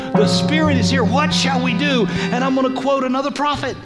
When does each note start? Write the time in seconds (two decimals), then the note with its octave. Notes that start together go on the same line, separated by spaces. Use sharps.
0.14 F3 F#3 C#5